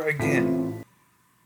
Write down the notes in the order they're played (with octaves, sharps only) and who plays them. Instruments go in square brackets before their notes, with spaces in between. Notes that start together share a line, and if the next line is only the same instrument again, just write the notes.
[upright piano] A1 F4 B6 [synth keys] A2 [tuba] C4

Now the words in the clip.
again